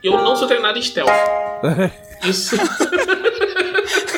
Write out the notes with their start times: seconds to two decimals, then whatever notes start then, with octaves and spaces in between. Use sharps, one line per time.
0.11 G4 A#4
1.07 G#3 F5